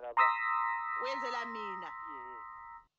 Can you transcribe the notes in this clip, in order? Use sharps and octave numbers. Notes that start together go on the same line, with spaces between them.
A#5 C6 D#6 E6 A#6 B6